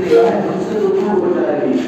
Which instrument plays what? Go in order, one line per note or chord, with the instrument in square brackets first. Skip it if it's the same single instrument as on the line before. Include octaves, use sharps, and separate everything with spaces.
[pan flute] A#4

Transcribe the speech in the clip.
نگاہیں ہم سے دور ہو جائے گی،